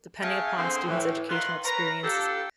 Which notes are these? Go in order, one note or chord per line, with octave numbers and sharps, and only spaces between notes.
C#4 G#4 E5 F5 G5 A5
D3 C4 G#4
A2 E3
D#3 F4 A#4 B4 C6
A#4 B4 C#5 A#5
D4 F4 G4 A4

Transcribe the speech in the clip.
depending upon students' educational experiences